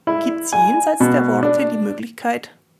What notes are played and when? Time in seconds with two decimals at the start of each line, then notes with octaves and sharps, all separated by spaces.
0.07 E4
0.53 G#5
1.00 B2
1.43 D4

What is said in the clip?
gibt es jenseits der Worte die Möglichkeit,